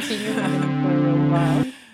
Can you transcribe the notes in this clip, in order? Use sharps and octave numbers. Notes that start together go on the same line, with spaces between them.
D3 C4